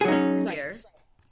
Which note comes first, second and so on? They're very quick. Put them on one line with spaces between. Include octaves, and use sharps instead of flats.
G#4 F#3 D#4 C#4